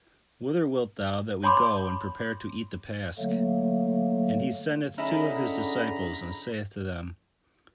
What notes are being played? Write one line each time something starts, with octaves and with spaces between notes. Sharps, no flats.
C#5 A5 B5 C6 D6
D3 F#3 A3 A#3
D3 C#4 D#4 E4 G#4 A#5 B5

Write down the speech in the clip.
Whither wilt thou that we go and prepare to eat the Pasch? And he sendeth two of his disciples, and saith to them,